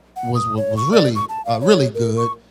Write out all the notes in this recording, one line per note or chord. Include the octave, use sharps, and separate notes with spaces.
F#5
D#6
C#5
C#6
D5
C#6
A5
F5
C#5
A#4
C#6